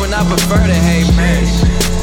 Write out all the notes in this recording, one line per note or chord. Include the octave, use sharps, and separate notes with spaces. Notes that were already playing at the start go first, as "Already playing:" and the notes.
C#2 F3